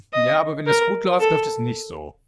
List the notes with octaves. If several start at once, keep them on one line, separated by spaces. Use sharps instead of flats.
D#5
A#4
A4